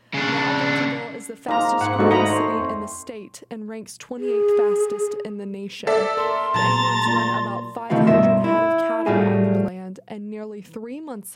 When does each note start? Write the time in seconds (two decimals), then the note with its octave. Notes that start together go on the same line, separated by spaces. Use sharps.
0.14 C#3 D4
1.48 F3 G#3 A#3 D#4 A#5
1.81 G#2 F#5
1.99 G#3 D4 D#4 F#4 A4
2.11 A3 D#5 A#5 B5 C#7
2.28 C5 C#5
2.59 F2
4.19 G#4
5.87 A4 D5 E5
6.17 A#4 C6
6.54 A#2 F#3 G#4 A5 A#5 A6
7.06 A#3 F4 D5
7.90 C3 D#3 A3 E4 F#4 F5
8.07 G2 B2 A#4 E5 C6
8.44 E4
9.06 A2 G3 A3 F4 F#4 G#4